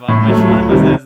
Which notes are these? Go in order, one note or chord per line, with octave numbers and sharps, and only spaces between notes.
A2
F#3 A3
C#2
C3 D#3 G3